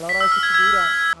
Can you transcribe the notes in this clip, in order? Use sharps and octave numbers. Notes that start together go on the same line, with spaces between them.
B6
E6
F6
G#6
G#6